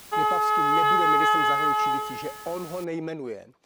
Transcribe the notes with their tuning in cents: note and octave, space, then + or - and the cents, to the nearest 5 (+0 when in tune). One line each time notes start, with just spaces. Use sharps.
G#4 +45